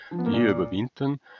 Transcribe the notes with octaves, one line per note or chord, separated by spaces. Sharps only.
F3
B3
A#3
A#2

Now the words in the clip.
die hier überwintern